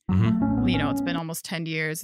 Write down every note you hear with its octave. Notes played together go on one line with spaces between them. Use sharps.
F#3
A3
A1 A2 C#4
B3
C#4